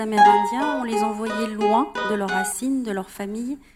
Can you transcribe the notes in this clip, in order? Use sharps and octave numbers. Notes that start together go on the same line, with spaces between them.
G#5
G#4 A#5
B4 D#5
G#4
B4 D#5
G#4
B4 D#5
G#4 F#5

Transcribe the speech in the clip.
Amérindiens, on les envoyait loin de leurs racines, de leur famille.